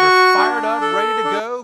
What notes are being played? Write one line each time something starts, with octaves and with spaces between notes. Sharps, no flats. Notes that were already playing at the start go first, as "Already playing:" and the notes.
Already playing: F#4 C#6
D4
A4
D4